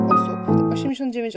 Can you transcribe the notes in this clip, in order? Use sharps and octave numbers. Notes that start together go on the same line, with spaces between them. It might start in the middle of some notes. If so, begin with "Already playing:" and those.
Already playing: A2 F#3 C4
D#6
A2 E3 A3